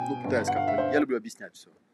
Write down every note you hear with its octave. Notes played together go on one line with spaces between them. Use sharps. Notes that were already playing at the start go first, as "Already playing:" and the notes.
Already playing: B1 B2 G5 G#5
G1 G2 D3
F#5
F5
E5
C5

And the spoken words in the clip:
Ну, пытаясь как-то, я люблю объяснять все,